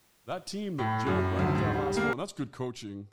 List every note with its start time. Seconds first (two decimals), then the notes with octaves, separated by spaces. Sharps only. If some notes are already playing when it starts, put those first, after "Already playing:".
0.78 A2
1.06 F#2
1.39 D2
1.55 G#2
1.73 G3
1.97 A#3